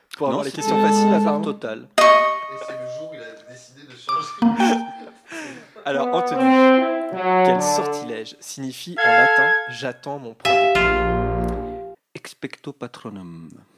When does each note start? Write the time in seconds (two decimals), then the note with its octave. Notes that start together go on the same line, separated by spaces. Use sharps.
0.59 G#3 A4
1.98 D#5 C#6
4.09 D6
4.42 A#3
4.60 G5
5.94 B3
6.34 C4
6.78 E4
7.12 F#3
7.54 D3
8.98 A4 F5 G#6
10.45 G4 E5 F5 G#5
10.75 A#1 F4